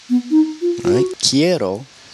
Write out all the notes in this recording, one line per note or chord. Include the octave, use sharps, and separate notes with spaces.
B3
D#4
F4
F4
F#4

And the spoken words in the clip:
Quiero